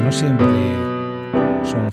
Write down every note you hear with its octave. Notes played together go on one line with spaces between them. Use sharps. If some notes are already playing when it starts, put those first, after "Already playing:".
Already playing: D3 G3 C4 E4
B2 F#3 B3
E2 C3 G3 B3 D4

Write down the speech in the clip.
no siempre son